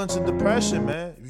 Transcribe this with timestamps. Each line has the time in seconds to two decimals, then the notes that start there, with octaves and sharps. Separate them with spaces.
0.09 F2 C#5
0.25 F2
0.40 G#3 C5
0.56 G#3
0.71 A#2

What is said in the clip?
into depression, man.